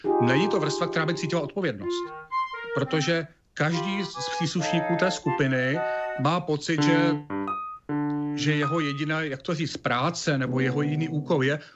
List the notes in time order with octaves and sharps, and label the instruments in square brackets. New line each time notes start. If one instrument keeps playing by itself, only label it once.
[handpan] D#4 F4 G4 G#4
[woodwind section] F4
D#3
C6
A#4
C4
[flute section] F4 G4 B5
B4 G#5 D6
D#4 A4 C#5 F5
F4 G4 A5 C6
E5
F#4 D#5 A5 D#6
[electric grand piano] D3
G2
D#6
D3
D#6
[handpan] C3 D#3 G#3 B3 C#4 F#4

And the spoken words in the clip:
Není to vrstva, která by cítila odpovědnost. Protože každý z příslušníků té skupiny má pocit, že, že jeho jediná, jak to říct, práce nebo jeho jediný úkol je